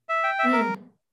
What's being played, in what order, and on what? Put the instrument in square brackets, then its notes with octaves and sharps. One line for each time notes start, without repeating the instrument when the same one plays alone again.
[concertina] E5
G5
E5
A#4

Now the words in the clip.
Mm.